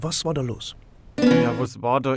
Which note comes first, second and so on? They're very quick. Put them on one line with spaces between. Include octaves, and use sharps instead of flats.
D4 B3 C#4 E3